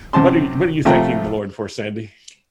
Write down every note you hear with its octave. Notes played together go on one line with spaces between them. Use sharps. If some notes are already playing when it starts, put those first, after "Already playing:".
F#2 C3 C5 A5 C6
A#1 C3 A3 F4 G5 A#5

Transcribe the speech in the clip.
What are you, what are you thanking the Lord for, Sandy?